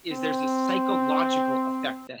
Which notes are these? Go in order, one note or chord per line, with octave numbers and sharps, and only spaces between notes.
C4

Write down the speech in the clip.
is there's a psychological effect that